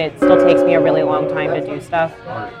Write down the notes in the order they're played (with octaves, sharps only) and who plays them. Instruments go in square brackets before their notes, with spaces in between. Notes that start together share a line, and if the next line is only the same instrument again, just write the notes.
[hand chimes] D4 F#4 C5 C#5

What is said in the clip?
it still takes me a really long time to do stuff,